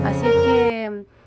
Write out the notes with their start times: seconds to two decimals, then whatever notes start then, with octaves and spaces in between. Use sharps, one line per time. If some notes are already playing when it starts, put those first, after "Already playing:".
Already playing: F2 C#3
0.24 A#4